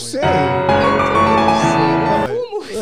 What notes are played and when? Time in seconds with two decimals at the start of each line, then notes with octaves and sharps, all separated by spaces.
0.23 F#2 C#3 F#3 F#5
0.68 F#1 F#2 C#3 G#3 G#5
0.84 C#6
0.99 D6
1.14 F#2 E3 A3 C#6
1.27 A5
1.38 G#5
1.48 G#5
1.60 E2 C#3 E3 A5
2.06 A2 G#3 A5